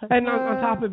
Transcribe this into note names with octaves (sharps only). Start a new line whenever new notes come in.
C4